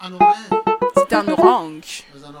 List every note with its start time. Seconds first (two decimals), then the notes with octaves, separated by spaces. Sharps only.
0.20 G#4
0.51 A4
0.67 A4
0.82 B4
0.97 C#5
1.13 D#4
1.27 D#4
1.38 E4
1.43 F#4